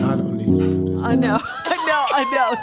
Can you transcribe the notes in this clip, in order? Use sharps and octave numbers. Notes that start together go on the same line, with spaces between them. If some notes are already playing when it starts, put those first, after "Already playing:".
Already playing: G#2 F#3 C4 E4
F#2 D#3 F#3 C#4 F#4
C3 E3 C4